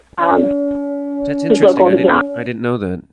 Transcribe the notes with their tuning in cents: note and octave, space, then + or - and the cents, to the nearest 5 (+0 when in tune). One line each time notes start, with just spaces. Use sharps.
C#4 +40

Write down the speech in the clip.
Um, That's interesting. I didn't, I didn't, know that.